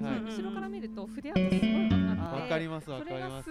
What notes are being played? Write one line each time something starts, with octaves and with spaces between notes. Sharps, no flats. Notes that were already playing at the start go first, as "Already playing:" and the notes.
Already playing: A3
F#3
F#3
A3
F#2